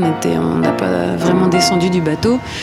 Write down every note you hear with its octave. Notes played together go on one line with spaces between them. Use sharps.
G#2 F3 A#3 F#5
A#2 F3 A#3 D4 E5
E2 C3 D#3
F5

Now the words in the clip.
on on n'a pas vraiment descendu du bateau.